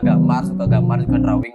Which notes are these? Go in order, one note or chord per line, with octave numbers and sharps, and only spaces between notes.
C#3 E3 G3 B3
F#3 C#4
B2 D3 F3
A#1 C4 D4